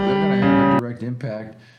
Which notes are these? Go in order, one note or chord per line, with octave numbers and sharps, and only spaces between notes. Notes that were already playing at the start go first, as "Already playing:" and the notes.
Already playing: G3
C#3